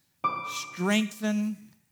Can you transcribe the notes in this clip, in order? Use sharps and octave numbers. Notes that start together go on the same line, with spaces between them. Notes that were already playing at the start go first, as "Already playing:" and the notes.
D6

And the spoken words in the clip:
strengthen